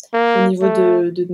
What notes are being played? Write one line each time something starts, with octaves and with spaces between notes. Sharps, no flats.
A#3
A3